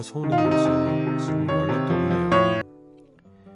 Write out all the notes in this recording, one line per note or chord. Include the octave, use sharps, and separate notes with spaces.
D#3
F4
D#4
C3
D#4
C3
D#3
C3
D#3
D#3 C#5
C3
F3
F3
A2 C#5